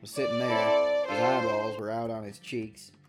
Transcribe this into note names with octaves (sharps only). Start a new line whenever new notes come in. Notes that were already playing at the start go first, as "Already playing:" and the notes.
D5
C4 E4 A4
D4 F4 A4 C5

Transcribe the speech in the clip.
was sitting there. His eyeballs were out on his cheeks.